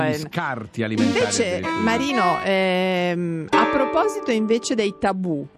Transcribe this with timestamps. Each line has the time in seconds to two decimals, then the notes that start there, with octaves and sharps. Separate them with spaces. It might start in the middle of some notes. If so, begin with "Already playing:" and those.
0.97 A#3
1.63 E4
2.12 F#4
3.52 D4 D#4 G4 A4 C#5